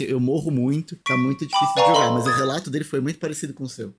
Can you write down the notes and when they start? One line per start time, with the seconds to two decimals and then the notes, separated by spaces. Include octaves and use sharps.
1.06 C#6 B6 D7
1.53 G5 B5 D6
1.77 B4 D5 F5 G#5 A#5 C#6
1.94 A4 D#5 B5 C6 F#7
2.26 D#6 G#6 A6